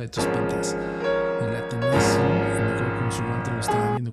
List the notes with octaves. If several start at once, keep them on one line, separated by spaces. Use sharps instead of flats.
G#1 G#2 F3 G#3 C#4 A#4
A#4
C#5
C#5
G#1 G#2 F3 C#4 A#4
G#1 G#2 G#3 G#4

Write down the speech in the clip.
de tus pintas. Y la tenía así, y me acuerdo con su guante lo estaba viendo